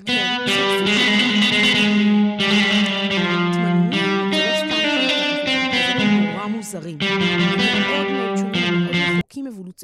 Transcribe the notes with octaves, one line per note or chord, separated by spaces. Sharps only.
B3
G3
G#3
B3
G#3
B3
G#3
B3
G#3
B3
G#3
G3
G#3
G3
G#3
G3
G3
F3
G3
D#4
D#4
D4
C4
D4
C4
B3
G#3
G3
F3
G3
B3
G#3
G3
F3
F3